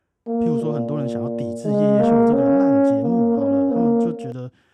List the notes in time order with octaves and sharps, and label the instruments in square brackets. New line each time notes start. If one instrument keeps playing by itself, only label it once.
[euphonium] A#3
A#2
G#3
A#3
C#4
A#3
C#4
A#3